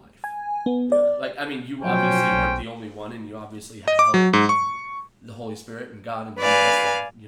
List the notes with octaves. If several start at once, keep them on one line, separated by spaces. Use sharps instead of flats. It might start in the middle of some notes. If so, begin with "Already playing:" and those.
G#5
B3
D5
B2 F3 F#3 C#4 C5 G5
B1
D#5
D6
F#3
G#2
C#6
B4 D5 F5 G#5